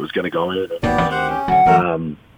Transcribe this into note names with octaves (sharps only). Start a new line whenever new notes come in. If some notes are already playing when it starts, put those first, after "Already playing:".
G#1 D#2 B2 B3 G4 D5
D2 D#3 C4
G4 C5 F#5
C#4
D3 F#3 F#5
E3 A3 A#4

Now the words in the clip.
was going to go in. And um,